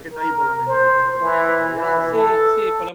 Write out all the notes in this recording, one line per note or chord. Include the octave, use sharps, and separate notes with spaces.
A#4
C5
E3
E3
A4